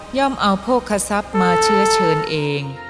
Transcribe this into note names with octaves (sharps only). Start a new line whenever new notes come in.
A4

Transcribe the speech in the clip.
ย่อมเอาโภคทรัพย์มาเชื้อเชิญเอง